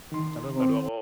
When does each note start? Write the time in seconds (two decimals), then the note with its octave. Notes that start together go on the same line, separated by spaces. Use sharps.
0.12 D#3 C6
0.55 C4